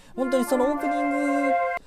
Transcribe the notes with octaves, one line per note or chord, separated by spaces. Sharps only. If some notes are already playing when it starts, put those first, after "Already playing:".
F4
D4
C5 F5